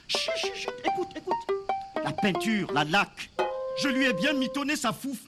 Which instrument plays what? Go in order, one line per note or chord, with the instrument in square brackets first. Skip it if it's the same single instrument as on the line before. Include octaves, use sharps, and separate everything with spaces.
[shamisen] D5
E5
G4
B4
G5
A#5
G4
G5
D#4
G5
F4
G3
[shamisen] B4 D#5 G#5 [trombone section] C5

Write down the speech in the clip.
Chut, chut, chut, écoute, écoute. La peinture, la laque. Je lui ai bien mitonné sa fouffe,